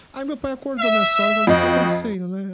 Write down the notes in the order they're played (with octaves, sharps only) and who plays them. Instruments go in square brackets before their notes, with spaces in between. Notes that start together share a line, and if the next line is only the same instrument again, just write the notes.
[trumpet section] E5
[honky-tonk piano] F2 D#5 [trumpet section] F#4 F5 G5